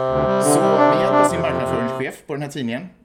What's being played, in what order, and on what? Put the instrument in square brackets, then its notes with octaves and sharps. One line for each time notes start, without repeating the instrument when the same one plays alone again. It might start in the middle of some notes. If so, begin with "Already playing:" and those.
Already playing: [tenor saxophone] C3
[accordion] D2
G3
D3
G3
D4
G3
D4
[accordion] F2 [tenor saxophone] C3
[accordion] F2
F2